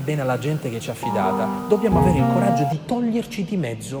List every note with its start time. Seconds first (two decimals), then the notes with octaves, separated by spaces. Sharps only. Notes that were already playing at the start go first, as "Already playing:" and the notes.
1.03 G3 G#5 A#5
1.21 B3 A#4
1.92 B1 E2 C#3 G#5 A#5
2.19 C3 A#3
2.37 F5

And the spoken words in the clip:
bene alla gente che ci ha affidata, dobbiamo avere il coraggio di toglierci di mezzo